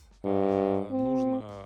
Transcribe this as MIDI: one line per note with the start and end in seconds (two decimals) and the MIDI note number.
0.24 0.82 43
0.91 1.37 60